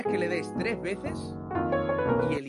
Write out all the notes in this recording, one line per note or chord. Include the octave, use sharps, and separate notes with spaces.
G#2 F3 B3 D#4 G#4
F#4
B1 B2 F#3 B3
F#1 F#2 D#3
F#4
F2 D#3 A#3 F4
C#5
C#5
B4
B1 B2 A#3 C#4 A#4
B4